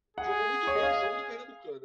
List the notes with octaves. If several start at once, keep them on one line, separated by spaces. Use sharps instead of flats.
G#4 F#5
C#5
D#5
F5